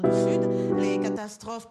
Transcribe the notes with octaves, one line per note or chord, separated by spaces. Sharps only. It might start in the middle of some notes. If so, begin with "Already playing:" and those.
B2 G3 B3 E4
G3 D4 F#4 B4